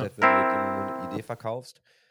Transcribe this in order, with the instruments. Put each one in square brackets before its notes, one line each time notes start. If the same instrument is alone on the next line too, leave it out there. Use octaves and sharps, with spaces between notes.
[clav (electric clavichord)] C4 E4 A#4